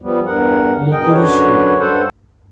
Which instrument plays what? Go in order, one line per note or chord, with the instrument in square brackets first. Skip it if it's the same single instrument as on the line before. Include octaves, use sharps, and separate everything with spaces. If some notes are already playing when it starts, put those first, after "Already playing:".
[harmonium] F3 G3 B3
E2 G2 A#4 F#5
G2 B2 G#4 A#4 D#5 G5
F#2 D3 D4 F#4 B4 C#5
G2 A4 C5 F#5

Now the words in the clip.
重苦しく